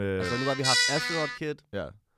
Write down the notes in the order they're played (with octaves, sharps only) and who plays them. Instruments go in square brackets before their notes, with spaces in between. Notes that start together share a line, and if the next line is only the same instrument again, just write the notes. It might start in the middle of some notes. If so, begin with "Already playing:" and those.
[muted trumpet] C4
B4
B3